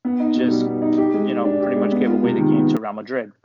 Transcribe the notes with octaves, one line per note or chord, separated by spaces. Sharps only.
B3
D#4
B2
G3
B3
D#4
G4
G#3
G#3
D4
G4
G#3
B3
F4
C3
D#3
B3